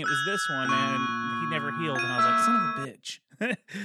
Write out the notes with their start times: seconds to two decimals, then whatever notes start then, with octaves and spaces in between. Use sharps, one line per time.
0.04 E6 F#6 G#6
0.65 A#2 C#6 F#6
1.95 F4 G#6 D#7
2.18 A3 A#3 E5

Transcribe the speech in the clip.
it was this one, and he never healed, and I was like, son of a bitch.